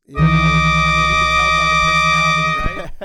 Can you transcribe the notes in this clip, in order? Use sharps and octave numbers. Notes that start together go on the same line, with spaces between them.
C2 D#3 E3 D#5 D6